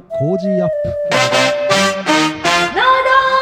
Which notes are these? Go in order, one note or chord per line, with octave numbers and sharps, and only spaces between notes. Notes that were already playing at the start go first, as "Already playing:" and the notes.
E5
D#5
D5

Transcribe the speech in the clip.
コージーアップ